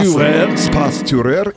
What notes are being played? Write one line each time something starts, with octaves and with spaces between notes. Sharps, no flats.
D3 D#3 F3 G3 G#3 B3